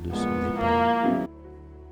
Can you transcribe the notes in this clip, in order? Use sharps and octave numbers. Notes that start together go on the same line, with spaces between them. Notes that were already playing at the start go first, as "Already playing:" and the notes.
Already playing: F3
A#2 F3 G#3 B3
A#3
C#3 F#3 B3 E4